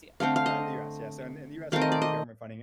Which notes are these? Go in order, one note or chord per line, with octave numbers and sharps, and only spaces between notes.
D3 A3 C4 F5
F5
D#5
D#3 A3 C4 F5
D#5
D5
D#5